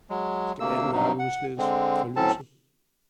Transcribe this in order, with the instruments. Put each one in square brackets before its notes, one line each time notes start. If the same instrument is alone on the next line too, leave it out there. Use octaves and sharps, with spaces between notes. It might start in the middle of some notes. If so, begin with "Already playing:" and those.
[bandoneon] F#3 G#3
D2 C3 A#3 E6
G2 C3 F#3 D#4
F#5
D3 G#3 C4
A2 F#3 C4 C#4 A4 A5